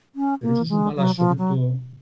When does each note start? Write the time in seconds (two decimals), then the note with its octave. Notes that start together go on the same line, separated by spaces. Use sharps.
0.15 C#4
0.43 A#3
0.70 G#3
0.97 F#3
1.17 F3
1.38 F#3